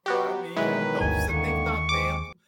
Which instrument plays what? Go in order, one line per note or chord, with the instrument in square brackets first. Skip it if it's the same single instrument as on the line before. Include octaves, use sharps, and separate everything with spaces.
[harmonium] F#3 [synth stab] B3 F#4 G4
[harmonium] B2 D#3 F#3 [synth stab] E3 G#3 [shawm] B4
[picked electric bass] G1 D2 [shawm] G#5
[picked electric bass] D#2 [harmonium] D3 D#3 A#3 [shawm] C#6
[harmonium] G#3 C4 [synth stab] D6